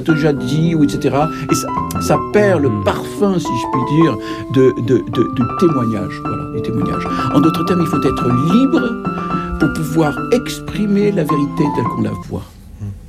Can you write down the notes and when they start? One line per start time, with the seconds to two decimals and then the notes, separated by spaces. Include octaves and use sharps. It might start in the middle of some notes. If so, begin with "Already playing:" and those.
0.08 B3 F6
0.37 C2
0.65 G3
0.93 D3
1.21 C3 E6
1.49 C3 E6
1.68 B5
1.77 E2 C6
1.95 E6
2.05 B2
2.15 C6
2.33 F4
2.61 D3
2.89 B2
3.17 D4
3.45 E4 B5
3.64 A5
3.72 A3 C6
3.82 B5
4.01 E4 C6
4.30 E4
4.57 D4
4.85 D4
5.13 C4 D6
5.41 C3 E6
5.49 D6
5.58 E6
5.69 D3 D6
5.98 D3
6.25 D3 E6
6.54 A3
6.81 F3 D6
6.93 E6
7.06 C4 D6
7.19 E6
7.31 D6
7.38 F3
7.44 E6
7.55 D6
7.65 G2 E6
7.80 D6
7.93 C3 E6
8.06 D6
8.18 F3 E6
8.30 D6
8.49 B3 E6
8.77 G3 F6
9.05 F3 E6
9.18 D6
9.30 F3 E6
9.61 B3 F6
9.90 B3
10.06 F6
10.17 D3 E6
10.46 D3
10.74 E3
11.02 E3
11.29 C4 C6
11.58 F3 B5
11.65 A5
11.74 B5
11.85 F3 C6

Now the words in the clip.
déjà dit, ou etc. Et ça, ça perd le Mhm. parfum, si je puis dire, de, de- de- du témoignage. Voilà, du témoignage. En d'autres termes, il faut être libre pour pouvoir exprimer la vérité telle qu'on la voit.